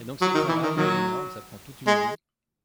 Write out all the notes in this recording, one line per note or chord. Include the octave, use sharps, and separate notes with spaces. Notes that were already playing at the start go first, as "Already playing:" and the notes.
F#3
D#3
E3
D#3
D#3 F#3
G#3